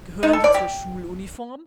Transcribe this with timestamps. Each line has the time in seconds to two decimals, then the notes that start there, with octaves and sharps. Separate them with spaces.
0.23 D#4
0.33 A4
0.44 D5
0.54 G4